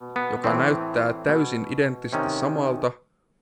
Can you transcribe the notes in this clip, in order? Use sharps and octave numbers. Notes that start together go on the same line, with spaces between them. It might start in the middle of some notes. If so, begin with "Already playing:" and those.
Already playing: B2
B3
A2 E3 C4
B2
C3 D#3 C#4